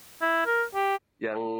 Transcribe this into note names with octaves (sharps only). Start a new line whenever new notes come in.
E4
A#4
G4